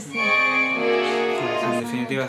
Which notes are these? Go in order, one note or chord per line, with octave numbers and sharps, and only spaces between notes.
C4 G#4 D5 D#5 C#6 D7
A#3 D4 F#4 G#4 D5 E5
F4 D#5